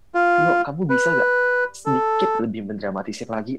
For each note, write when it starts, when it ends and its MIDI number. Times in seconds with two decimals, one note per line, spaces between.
0.15 0.62 65
0.90 1.64 71
1.86 2.38 69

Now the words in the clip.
Vilo kamu bisa gak sedikit lebih mendramatisir lagi?